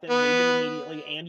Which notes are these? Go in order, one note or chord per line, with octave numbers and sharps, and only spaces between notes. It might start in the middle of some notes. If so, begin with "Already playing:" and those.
B3